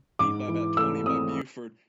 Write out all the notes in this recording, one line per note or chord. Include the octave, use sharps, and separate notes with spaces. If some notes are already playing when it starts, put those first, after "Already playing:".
G#2 D6
E3
A3 E6
C4 D#6